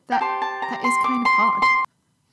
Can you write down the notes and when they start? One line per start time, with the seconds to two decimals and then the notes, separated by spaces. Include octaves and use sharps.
0.12 G5
0.21 G4 C5 A5
0.42 A5
0.62 A#5
0.84 C6
1.04 D6
1.25 C6
1.62 C6